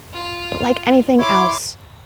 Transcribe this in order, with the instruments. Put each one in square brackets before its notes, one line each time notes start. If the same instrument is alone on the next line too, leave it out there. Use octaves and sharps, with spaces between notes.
[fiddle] F4
[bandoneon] E4 C#5 [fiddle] C6 D6